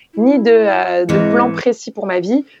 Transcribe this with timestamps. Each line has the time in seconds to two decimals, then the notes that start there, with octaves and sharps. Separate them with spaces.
0.14 E4
1.09 G#2 E3 G#3 C4 E4 D#5 C#7